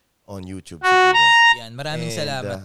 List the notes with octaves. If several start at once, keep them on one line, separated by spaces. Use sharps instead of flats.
F#4
A#5